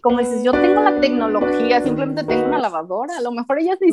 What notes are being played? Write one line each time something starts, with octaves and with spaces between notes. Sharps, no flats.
B3
D4 F#4 B4 D5
B3
D4 F#4 B4 D5
D#3
A#3 D#4 F#4 B4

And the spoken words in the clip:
Como dices, yo tengo la tecnología, simplemente tengo una lavadora, a lo mejor ellas ni